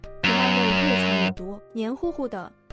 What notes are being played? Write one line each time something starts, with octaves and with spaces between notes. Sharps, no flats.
F#2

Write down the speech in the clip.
可那泪越擦越多，黏糊糊的。